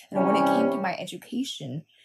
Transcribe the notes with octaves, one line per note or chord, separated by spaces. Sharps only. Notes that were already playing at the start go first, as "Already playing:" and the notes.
C3 E3 G3 C#4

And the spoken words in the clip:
And when it came to my education,